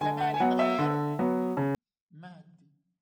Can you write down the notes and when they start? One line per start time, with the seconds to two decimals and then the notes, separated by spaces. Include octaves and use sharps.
0.01 D3 G#5
0.21 F#5
0.34 G#5
0.40 F#3 B3 F#5
0.59 E5
0.79 D3
1.19 F#3 B3
1.57 C#3